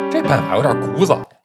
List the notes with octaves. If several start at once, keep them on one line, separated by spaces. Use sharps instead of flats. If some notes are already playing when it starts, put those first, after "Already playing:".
Already playing: G3 C#4 G4
G3 C#4 G4
B2 G3 D4 G4